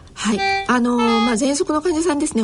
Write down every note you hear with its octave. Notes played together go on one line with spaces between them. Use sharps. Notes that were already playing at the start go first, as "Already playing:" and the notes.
G4
A4
G#4